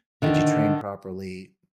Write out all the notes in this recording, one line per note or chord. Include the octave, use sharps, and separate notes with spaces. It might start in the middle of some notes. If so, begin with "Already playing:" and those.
D3 D#3